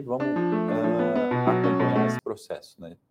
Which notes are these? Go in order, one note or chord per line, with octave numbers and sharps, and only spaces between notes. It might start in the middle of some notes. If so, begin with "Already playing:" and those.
D4
F3
A3
D4
F3
B3
B3
B2
F#3
C#4
B2
A3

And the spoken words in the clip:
Vamos uh, acompanhar esse processo, né?